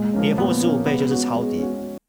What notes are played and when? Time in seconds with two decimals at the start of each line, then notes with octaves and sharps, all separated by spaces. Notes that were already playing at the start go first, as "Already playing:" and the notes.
Already playing: A#2 G#3
0.13 F3 A#3 C#4
0.38 A#2 B3
0.62 F3 A#3 C#4
0.86 G#3 B3
1.11 C#4 F#4
1.35 G#3
1.59 C#4 F#4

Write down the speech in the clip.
跌破十五倍就是超跌。